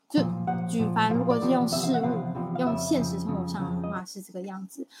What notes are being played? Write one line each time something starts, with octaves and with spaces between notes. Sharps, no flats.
A#2 F3
A#2 F3 F#5
A#2 F3
A#2 F3 F5
D5
E2 C3 F3
E2 C3 F3 E5
F5
F#5
E2 C3 F3 F5
E2 C3 F3
F5
F2 C#3 F3 E5
F2 C#3 F3
F2 C#3 F3
F2 C#3 F3
D#5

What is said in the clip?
就举凡如果是用事物、用现实生活上的话是这个样子。